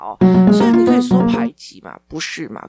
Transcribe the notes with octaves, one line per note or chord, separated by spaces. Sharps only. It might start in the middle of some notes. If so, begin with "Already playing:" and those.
F#3
F#3
G#3
A#3
F4
B3
F#3
A#3
A#3